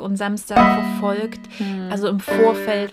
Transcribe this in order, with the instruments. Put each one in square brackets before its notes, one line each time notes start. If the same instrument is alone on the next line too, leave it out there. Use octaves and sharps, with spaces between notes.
[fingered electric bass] G3 A#3 [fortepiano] D#5 E5 B5 [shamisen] F#5
[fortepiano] G3 D4